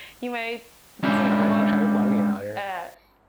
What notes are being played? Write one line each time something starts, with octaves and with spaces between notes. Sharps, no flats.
G3 G#3 C#4 D4 E4